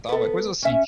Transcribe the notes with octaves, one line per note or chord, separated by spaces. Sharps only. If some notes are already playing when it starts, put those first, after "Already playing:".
B3 A4
C#4 E5